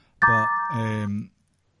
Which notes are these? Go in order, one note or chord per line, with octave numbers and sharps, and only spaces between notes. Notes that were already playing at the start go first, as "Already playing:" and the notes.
A#5 D6 G6 A6